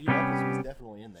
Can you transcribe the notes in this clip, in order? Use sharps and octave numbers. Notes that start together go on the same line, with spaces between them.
C3 G3 B3 C#4 G4